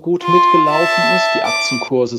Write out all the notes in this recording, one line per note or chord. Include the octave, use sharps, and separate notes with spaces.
F4
E5 A5
D6